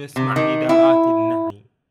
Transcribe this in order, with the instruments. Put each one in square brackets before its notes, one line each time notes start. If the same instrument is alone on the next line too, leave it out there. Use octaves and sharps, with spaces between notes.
[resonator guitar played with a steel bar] C3
D#3
E4